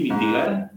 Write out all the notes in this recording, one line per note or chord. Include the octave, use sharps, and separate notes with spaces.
G#2